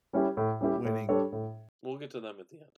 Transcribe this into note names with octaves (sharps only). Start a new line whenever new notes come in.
G3 C#4 E4 G4
A2
G3 C#4 E4 G4
A2
G3 D4 A4 C#5
A2